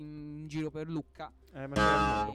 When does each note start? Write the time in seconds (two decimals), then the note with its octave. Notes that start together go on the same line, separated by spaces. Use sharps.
1.76 C2 G#2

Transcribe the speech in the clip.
in giro per Lucca. Eh, ma c'era il mondo E